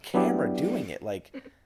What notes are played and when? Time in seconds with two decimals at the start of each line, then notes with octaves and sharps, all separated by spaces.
0.14 F#3 B3 D4 E4 G4 D5